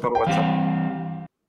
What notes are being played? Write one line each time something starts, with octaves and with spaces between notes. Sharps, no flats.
G5
E3 G3 C4 G4 F5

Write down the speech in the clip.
por WhatsApp.